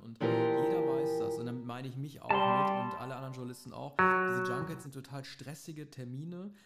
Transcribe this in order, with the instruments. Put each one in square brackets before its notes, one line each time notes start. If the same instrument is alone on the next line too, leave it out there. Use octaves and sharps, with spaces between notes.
[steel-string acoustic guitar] A#2 E3 F3 G4 A#4
[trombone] G3 [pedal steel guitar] A5 C6
[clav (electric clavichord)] F#3